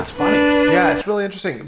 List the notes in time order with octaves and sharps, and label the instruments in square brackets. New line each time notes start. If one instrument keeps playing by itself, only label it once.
[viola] D4 B4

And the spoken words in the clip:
It's funny. Yeah, it's really interesting.